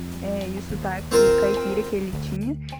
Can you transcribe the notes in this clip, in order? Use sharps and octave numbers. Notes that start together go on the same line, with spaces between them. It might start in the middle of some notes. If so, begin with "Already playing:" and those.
C4 F4 A#4 C5